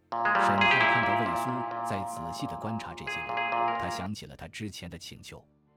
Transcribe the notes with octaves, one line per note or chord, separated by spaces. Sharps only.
A#2
G#3
A#2 G3
A#2 G#4
G4
A#2 E4
A#2
A#2
A#2
A#2
A#2
A#2
A#2
A#2
A#2
A#2 G#4
A#2
G#4
A#2
A#4
A#2